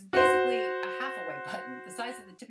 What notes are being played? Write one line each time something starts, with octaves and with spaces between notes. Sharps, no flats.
F#4 C5